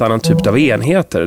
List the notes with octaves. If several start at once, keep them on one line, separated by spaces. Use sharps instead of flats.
E3
F#3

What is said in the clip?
annan typ av enheter.